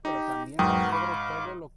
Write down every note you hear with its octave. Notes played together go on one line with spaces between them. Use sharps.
D#4 G4
E2 G#2 F#3 B3 F#4 A#4 G5 D#6
F5 B5 C#6 D6